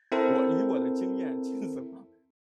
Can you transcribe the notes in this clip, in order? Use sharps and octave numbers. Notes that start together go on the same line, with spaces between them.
C4 E4 A4 A#4 C5